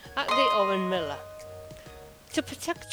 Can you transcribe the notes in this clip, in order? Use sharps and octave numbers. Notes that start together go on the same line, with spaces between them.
D#5 C6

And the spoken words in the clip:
at the Orunmila. To protect